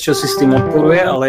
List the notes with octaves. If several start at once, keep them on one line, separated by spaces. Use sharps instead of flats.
G4
G4
G3
G4
E3
F#3
F#3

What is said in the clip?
čo si s tým odporuje, ale